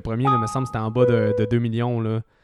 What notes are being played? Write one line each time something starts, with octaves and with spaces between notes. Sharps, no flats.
G#5 A5 D#6
B4